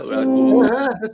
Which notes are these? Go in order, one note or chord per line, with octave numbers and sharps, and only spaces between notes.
A2 G3 C4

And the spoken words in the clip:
O, uhum.